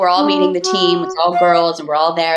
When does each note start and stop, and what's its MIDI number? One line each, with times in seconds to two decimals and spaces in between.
0.15 0.44 62
0.62 1.10 66
1.32 1.57 77